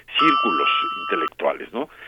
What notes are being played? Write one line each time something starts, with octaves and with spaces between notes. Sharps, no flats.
D6 E6